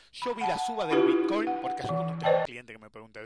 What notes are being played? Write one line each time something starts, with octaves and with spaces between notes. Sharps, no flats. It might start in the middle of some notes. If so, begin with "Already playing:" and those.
B5
F#5 A5
D4 E4 F4 G4 B4
F#5
E3
B4 C5 D5 D#5 G5 A5